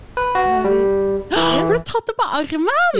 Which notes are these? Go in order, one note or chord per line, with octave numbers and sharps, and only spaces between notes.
B4
F#4
G3
E3